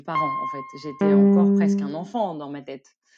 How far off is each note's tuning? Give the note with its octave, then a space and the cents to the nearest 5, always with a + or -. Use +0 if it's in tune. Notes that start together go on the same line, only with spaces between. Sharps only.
C6 +25
G3 +25